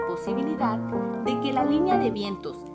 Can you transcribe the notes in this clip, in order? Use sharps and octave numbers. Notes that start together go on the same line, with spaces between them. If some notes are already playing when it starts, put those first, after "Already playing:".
Already playing: A#4
G3 A#3
A#2
G3 A#3
A#2 G#4
G#3 D4
A#2 G4